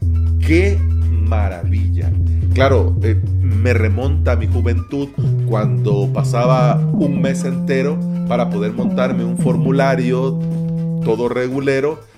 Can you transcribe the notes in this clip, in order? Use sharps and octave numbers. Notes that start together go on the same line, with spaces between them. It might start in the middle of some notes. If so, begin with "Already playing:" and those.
E2
F2
E2
F2
E2
F2
F#2
F2
F#2
F#2
E2
F2
A#2
B2
B2
C3
C3
D3
D3
D#3
F#3
F3
E3
F3
F3
F#3
F3
D#3
E3
D#3
E3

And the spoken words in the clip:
qué maravilla. Claro, eh, me remonta a mi juventud cuando pasaba un mes entero para poder montarme un formulario todo regulero